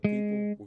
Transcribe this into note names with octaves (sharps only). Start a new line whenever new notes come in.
G#3